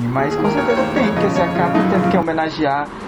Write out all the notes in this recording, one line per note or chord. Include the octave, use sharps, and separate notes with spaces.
D#2 G#4
G#4
D#3 A#3
A#4
D#2 C#5
C#5
D#3 A#3 C5
F2 C#5
C#3 F3 D#5
F2 C#5
C#3 F3 F4
F#2 D#4
C#3 F3 F4